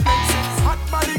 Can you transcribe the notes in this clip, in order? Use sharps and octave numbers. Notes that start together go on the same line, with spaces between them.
A#2 B5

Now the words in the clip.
place. Eh. Hot body